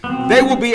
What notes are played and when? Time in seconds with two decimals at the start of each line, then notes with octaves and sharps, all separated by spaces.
0.04 B3
0.10 B2 C4
0.30 G3 B3 D4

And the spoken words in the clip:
they will be